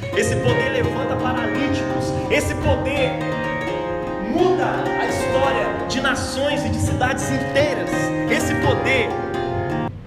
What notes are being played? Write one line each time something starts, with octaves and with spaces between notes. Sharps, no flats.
C#5
F3 C5 D#5
G#3 D#4 A#4 C#5
F3 G#4 C5
A#3 D#4
A#4 C#5
C3 C5 D#5
G3 C4
G3
C4 D#4
D#3 C#5 F5
C5 D#5
A#3 D#4
A#4 C#5
C#5
F3 G#4 C5
C4 D#4
C3 F4
G4
G3 C#4
G4 A#4
F3 C#5
C5
A#4
G#3 C#4 G#4 C5
F3
C4 D#4
D#3
G3 C#4
C#3 C5 D#5
F3 C4 D#4
C#5
D#3 C5 D#5
A#3 C#4
G4 A#4
G3 F4 G#4
F4
C#4
G4
C3 F4 G#4
D#3 A#3